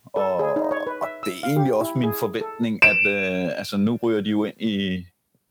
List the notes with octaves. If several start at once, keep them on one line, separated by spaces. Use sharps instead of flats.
A4
G#4
D#4
C#5
B4
E5
E6
F5
G4
E4
G#4
A4
D7 E7